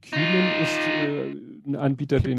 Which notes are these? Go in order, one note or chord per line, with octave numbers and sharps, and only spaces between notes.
D#4 F4